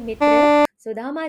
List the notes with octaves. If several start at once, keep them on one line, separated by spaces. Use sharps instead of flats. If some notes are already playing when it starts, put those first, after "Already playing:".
D4